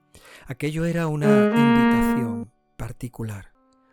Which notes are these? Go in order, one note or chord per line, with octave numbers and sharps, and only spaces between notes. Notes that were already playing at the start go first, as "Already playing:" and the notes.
G#3
A#3